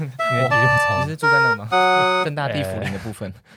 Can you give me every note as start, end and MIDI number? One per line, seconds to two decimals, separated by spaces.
0.19 0.47 76
0.51 1.03 74
0.51 1.03 81
1.23 1.53 70
1.72 2.23 54
1.72 2.23 78
1.72 2.23 87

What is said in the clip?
因为一路从你是住在那吗？政大地府林的部分，